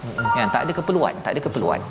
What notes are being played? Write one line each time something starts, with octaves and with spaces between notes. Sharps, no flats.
F6
A#5
D6
E6